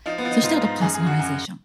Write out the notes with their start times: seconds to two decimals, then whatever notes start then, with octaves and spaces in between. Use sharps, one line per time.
0.06 F3 D#4
0.18 B3
0.25 F3
0.31 D#4
0.44 G#2 F4
0.62 G#2
0.81 F#2 G#4
0.94 G#4
1.00 C#3
1.06 F#4
1.19 F#2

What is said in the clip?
そしてあとパーソナライゼーション。